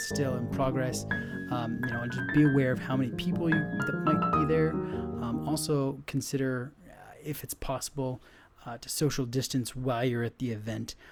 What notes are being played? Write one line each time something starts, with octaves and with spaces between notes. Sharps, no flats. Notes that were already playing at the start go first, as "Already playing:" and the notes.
Already playing: A6
G#1
G#1
F#2
D#3
G#1
F#1 G#6
F#2
D#3
F#1
G#6
F#1 G6
F#2 F#6
G6
A6
D#3 G#6
G6
F#1
A#1
G#2
F3
A#1
A#1 G#6
G#2
F6
F3
E6
A#1
E6
D#2 D#6
D#3
F#3
D#2
D#2
D#3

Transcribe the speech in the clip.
still in progress, um, you know, just be aware of how many people you that might be there. Um, also consider uh, if it's possible uh, to social distance while you're at the event.